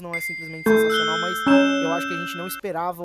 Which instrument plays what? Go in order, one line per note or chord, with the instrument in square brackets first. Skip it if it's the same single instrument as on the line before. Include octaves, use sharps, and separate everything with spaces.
[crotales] C7
[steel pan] A3 A4 [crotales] G6
[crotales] E6 F#6 G7
[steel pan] C#4 [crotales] E6 G6 E7